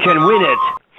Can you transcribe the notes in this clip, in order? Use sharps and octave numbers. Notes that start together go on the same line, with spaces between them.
D#6
C#6
A#5
D#6
C#6
C6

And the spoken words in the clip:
can win it